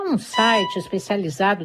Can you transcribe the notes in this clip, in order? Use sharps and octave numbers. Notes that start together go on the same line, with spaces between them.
B5